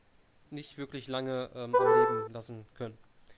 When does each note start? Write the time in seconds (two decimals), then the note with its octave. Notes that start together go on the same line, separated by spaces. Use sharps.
1.74 B4
1.79 G4
1.85 A4